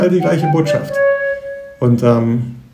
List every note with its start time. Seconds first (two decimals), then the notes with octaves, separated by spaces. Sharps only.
0.20 F#5
0.43 G5
0.66 D5
0.89 C#5